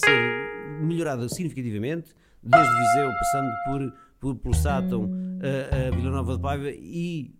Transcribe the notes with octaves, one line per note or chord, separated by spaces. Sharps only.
G#4 A#4
F5 E6
D#2
F#3
C#2
F2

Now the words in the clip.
ser melhorada significativamente, desde Viseu, passando por, por, pelo Sátão a, a Vila Nova de Paiva e